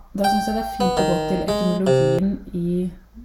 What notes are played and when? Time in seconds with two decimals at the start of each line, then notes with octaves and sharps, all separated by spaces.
0.24 G5
0.80 B3
0.97 D#3
1.48 G#3
1.87 C3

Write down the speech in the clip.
da syns jeg det er fint å gå til etymologien i